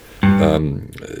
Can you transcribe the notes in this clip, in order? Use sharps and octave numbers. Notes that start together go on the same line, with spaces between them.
G2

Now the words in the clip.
ähm,